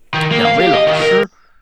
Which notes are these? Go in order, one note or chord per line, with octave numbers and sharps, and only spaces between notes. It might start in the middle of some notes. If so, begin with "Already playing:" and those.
D#3
A#3
F5
G4
D#5
D#3
A#4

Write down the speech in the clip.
两位老师